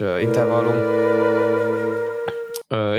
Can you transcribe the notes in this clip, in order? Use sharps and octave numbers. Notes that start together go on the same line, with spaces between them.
A2 A#4 B4 D5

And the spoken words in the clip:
uh, intervallum. Uh,